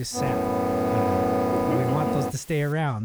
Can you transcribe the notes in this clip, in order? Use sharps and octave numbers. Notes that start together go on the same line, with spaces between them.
F#2 A2 B3